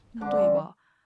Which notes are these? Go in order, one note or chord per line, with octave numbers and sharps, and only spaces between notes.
D3 D4
C4
D3 C#4